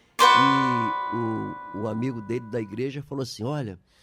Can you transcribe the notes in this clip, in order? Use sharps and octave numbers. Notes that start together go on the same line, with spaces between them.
F#4 B4 C5 D5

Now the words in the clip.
e o, o amigo dele da igreja falou assim: Olha,